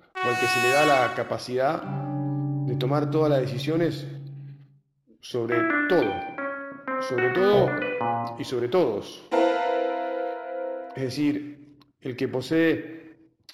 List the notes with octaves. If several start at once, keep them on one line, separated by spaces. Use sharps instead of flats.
F#4
C#3 G3 D4
E4
D4
G5
C#4
C4
F#4
B3
C2
D4
B4
A#2
C4 E4 A#4 B4 F5 A5